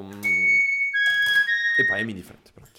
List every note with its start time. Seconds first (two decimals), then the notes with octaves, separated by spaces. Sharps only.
0.24 C#7
0.94 G#6
1.47 A#6